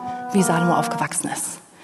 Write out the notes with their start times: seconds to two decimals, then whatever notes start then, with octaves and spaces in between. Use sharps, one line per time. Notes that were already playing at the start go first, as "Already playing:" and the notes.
Already playing: B3
0.38 A#3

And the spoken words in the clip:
wie Salomo aufgewachsen ist.